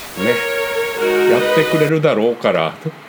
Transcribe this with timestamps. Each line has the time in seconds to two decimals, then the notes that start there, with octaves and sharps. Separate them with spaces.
0.16 A#4 C#5
0.97 G#3 D#4 F#4 A#4
1.38 B4 D#5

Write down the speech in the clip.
ねやってくれるだろうから